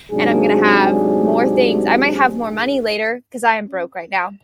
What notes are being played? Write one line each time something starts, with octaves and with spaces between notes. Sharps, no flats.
G#2 C3 F#3 D4 G#4